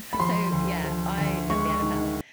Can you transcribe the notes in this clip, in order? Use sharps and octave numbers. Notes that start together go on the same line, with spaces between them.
B5
F3 C6
D2
F3
D2
G#3 C#6
D#3